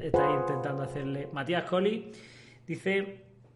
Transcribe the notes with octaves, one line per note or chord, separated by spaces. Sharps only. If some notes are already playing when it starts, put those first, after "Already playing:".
F4 G#4 B4 C5 F#5